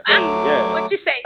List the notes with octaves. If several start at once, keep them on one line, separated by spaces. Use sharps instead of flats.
F#3 A3 D6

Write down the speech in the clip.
base. Yeah. What you say? It's